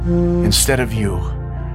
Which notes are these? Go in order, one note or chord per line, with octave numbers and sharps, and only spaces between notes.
F3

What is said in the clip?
instead of you.